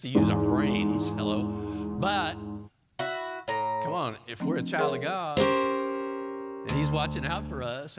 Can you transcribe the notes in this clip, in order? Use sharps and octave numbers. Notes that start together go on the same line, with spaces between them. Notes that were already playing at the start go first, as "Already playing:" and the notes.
E2 G#2
E4 F#4
A2 A#5
F3 A3 C4 D4
G#4 A#4 C#5 E5 F#5 C6
C#4 G4 A#4 C5
D2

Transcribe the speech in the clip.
to use our brains, hello. But, come on, if we're a child of God and He's watching out for us